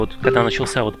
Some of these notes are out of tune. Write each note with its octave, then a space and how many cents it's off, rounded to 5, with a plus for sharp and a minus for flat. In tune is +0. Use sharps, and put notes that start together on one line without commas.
G4 -5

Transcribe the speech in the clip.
вот, когда начался вот